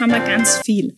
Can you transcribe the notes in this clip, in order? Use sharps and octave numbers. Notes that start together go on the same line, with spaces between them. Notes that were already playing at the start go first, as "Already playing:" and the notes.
Already playing: F5
A#2 F3 C4 D5
C5
D5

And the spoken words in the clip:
einmal ganz viel.